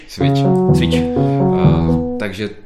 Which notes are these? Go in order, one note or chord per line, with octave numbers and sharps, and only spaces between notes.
C#3
F#3
E2
B3
C#3
F#3
E2
B3